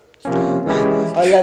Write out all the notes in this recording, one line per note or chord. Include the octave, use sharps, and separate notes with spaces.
C3 F3 A#3 C#4
E3 G#3 C#4 E4 G4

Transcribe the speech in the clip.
Ah, la